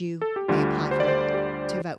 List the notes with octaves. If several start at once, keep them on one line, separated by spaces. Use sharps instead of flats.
A4
G4
D2 D3 G3 F4
C5
D5
C5
G4